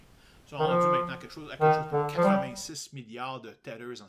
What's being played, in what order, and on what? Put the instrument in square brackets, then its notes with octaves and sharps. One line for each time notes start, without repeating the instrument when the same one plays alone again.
[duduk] D#3
F3
D#3
D3
F3
G3